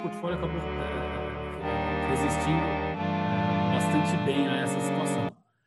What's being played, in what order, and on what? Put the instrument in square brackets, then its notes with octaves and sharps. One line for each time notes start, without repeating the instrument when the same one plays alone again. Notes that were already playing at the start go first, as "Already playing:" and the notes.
Already playing: [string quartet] G#3 F4
D2 D3 F#3
D#2 D#3 G3 A#3 D4
G2 E3 A3 D4 F4
C#3 F#3 A#3 D4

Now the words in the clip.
portfólio acabou resistindo bastante bem a essa situação.